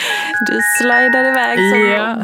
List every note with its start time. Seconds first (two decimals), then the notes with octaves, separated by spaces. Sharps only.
0.09 G#5 G#6
0.34 F#6 G#6
0.59 G#5 A#6
0.75 E7
0.83 F#6
0.92 A#6
1.08 A#5
1.34 F#6
1.57 A#5 B6
1.74 C#7
1.82 E6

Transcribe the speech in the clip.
Du slidar iväg som yeah.